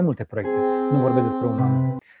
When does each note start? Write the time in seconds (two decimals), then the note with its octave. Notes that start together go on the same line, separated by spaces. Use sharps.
0.45 C4 G#4
1.58 C3 B4